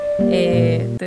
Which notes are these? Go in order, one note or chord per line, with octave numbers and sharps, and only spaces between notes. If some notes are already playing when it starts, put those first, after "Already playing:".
Already playing: D5
G3 A#3
A#2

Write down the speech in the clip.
eh, te